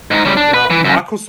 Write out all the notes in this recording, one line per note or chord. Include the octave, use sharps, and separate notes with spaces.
G#2 D#4
C#3 G3
D4
B4
E3
F#2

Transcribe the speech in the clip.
ja, Markus